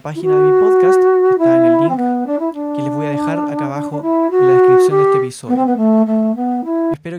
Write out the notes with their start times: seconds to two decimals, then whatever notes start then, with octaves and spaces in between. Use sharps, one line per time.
0.15 E4
0.22 F#4
1.38 E4
1.88 C4
1.96 B3
2.26 D4
2.39 E4
2.53 D4
3.73 D4
3.91 D4
4.01 E4
4.30 F#4
4.90 G4
5.47 B3
5.56 C4
5.66 B3
5.76 A3
6.06 A3
6.35 B3
6.64 E4